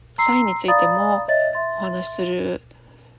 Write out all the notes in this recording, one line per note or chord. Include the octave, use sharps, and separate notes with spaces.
A#5 C6 E6 C7
D5 F5 A#5 B5 D#6 A6
C#5 D#5 E5 A6
E5 C6 A6